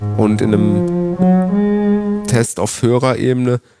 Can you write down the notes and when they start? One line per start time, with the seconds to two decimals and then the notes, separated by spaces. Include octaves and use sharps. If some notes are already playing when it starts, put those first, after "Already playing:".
Already playing: G#2
0.48 F3
1.17 F#3
1.52 G#3